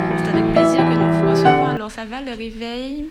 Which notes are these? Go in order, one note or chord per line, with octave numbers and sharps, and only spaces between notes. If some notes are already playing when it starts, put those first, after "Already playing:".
Already playing: A1 F#3
A1
A2
E3 E5
E2
E2
C3
D3 F#5